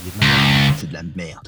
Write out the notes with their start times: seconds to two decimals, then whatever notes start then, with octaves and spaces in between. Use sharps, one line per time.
0.22 C#2